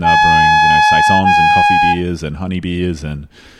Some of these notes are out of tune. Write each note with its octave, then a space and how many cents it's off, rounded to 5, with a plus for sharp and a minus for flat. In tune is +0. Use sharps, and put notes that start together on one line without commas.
G#5 +35
G#5 -10